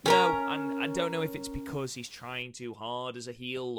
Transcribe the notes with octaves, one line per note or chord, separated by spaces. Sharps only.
C#4 A#4 A#5